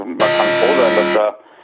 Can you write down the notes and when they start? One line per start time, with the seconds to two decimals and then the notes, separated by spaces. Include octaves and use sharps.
0.20 F4 D#5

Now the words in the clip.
man kann froh sein, dass da